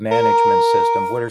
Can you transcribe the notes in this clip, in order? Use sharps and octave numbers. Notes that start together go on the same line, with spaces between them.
A#4